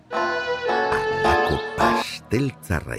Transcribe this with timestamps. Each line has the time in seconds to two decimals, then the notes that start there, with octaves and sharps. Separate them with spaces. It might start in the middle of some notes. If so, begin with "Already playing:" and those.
0.12 A3 C4 F4 B4
0.68 A#3 C#4 F#4 A4
1.24 B3 D4 F4 G#4
1.80 F3 A#3 C#4 F4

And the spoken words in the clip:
Alako pasteltzarra